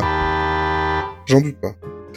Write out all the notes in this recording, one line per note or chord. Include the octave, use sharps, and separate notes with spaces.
D#2 G4 A5 B5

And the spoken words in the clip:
pas. J'en doute pas.